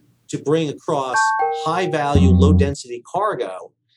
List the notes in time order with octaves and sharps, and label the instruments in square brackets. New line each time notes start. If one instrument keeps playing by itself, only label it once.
[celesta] A5 C#6 G6
A#4 G5
[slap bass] F2 F#3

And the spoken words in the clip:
to bring across high value, low density cargo